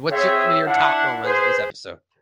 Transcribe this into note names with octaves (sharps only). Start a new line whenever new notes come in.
C4 G#4 C#5 E5
D4 E4 F#5
G#4 B4 C5